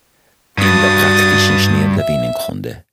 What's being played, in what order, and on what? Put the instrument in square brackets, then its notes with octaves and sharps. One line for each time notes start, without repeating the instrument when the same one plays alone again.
[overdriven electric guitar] G2 [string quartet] F#4 D#6 A6
[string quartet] E5